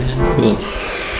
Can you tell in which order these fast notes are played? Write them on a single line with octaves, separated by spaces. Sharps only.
A#2 A3 G3 E3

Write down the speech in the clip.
det